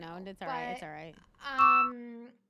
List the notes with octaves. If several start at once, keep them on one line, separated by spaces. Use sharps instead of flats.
C#6 D6 E6